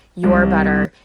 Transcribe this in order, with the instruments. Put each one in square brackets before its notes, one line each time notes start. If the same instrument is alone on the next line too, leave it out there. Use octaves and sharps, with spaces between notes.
[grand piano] C2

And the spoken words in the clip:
You're better.